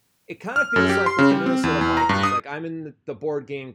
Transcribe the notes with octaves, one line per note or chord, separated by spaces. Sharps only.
F6
F#2
G4
C6
C#3
G3
C4
E2
E2
A#5
G2
D#6